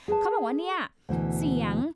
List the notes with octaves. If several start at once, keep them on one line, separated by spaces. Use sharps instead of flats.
G#4 A4 B4 A5
D2 B2 E3